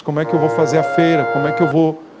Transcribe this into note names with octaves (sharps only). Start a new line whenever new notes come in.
A#2 F5
C#3
A#2